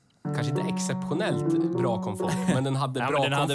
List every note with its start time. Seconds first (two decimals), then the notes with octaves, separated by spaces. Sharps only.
0.25 D3
0.55 F#3
1.15 F3
1.30 D3
1.45 E3
1.60 F3
1.75 F#3
2.20 F#3